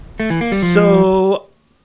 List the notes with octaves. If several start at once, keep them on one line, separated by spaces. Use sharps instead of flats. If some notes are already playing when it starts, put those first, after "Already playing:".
A3
E3
A#3
G3
F3